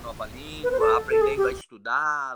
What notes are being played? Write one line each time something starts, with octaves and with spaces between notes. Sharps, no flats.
B4
C5
A4
A4
G#4
G4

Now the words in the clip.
nova língua, aprendendo a estudar,